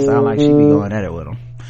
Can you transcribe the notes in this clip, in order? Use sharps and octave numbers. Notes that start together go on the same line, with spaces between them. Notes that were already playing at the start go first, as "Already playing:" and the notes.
Already playing: C#3
D3